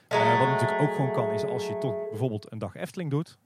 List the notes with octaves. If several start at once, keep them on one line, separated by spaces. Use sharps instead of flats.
F#3 G#3 A3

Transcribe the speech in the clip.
Uh, wat natuurlijk ook gewoon kan is als je toch bijvoorbeeld een dag Efteling doet.